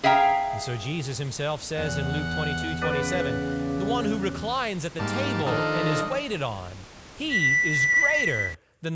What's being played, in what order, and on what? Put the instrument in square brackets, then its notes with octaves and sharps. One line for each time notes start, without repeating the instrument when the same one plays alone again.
[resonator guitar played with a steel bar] G#4 E5 F5 G5 A#5
[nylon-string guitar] E2 [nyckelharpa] F#5
[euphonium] C#3 [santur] B4 D5
[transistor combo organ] G#2 G3 A#3 A5
D#3 F3 D4 A4 A#4 D#5
[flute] B6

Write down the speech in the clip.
And so Jesus himself says in Luke 22 27, the one who reclines at the table and is waited on, he is greater than